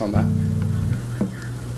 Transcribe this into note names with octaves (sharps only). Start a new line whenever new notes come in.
G2 D#3 F#3 A3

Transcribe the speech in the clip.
on that?